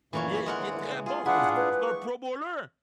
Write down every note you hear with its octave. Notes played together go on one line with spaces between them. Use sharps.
F#2 A#2 E3 A3 A#3 C#5
D3 G#3 A#4 F#5
F4 G#4
D4 E4 F4 G#4 F#5
B4
C#6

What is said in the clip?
Il est, il est très Darren bon. Sproles, C'est man. c'est un pro bowler,